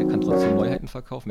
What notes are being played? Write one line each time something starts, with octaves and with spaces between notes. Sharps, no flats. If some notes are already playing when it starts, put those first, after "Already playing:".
Already playing: D#3 F#3 C4 F#4
F#3 C#4 F#4 A#4 C#5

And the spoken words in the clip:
Er kann trotzdem Neuheiten verkaufen.